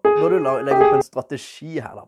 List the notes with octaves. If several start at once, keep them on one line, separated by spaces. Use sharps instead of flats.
G#4
G4
G#4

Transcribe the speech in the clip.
bør du legge opp en strategi her, da.